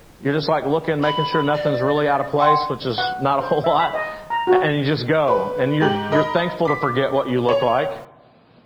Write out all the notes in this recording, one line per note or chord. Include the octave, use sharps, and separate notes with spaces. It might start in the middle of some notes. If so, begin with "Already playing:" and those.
B5
D5
F#5 G5 C6
F#5
C5
E5
B5
D#5
A#5
F#4
B4
G#2 G4 F#7
A#4 D#5 B5
D6 B6
C#5